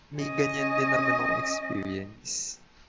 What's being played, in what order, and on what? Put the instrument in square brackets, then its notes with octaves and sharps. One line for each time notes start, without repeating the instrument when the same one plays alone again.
[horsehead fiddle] C#4 D#5